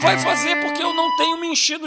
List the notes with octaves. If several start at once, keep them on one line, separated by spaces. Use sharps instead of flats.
C3
D4
B5